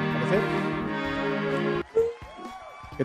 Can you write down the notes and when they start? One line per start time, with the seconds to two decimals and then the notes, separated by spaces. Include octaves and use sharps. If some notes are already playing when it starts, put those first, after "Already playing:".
Already playing: D#3 G3 A#3
0.22 F4
0.86 D#3 G#3 C#4 D#4
1.51 F4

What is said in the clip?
a aparecer. ¿Qué